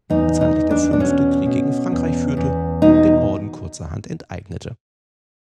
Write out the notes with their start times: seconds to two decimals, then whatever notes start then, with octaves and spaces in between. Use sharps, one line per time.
0.10 E2 D#4
0.41 D#4
0.55 E2
0.71 D4
0.93 D4
1.00 B2 C#4
1.46 B2
1.92 E2
2.37 E2
2.82 B2 D#4